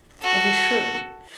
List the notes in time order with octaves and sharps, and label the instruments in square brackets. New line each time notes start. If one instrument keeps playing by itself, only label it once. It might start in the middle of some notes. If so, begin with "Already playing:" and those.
[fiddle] F#4 A4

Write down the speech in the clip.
Oh, wie schön.